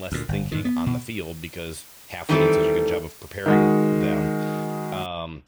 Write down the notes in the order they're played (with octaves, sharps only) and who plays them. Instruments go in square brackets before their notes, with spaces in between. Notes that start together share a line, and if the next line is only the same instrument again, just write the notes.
[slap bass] D2 A#2
G1
G#2 D#3
B3
B2
[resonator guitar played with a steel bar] D#3 E3 G3 A3 C4 A4
[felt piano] D#3 G#3 F#4